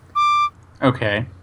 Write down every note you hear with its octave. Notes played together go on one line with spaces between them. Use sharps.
D6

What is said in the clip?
Okay.